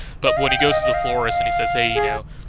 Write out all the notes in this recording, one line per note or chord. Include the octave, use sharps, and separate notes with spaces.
D#5
F5
G5
F5
D#5
D#5
F5
F5
G#4